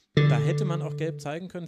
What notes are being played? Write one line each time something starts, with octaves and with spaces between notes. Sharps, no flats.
D3